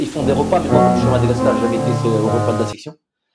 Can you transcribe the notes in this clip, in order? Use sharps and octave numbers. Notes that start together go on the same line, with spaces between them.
F1
B2 F#3
D#2 A#2
A2 C4
A#2 D3
G#2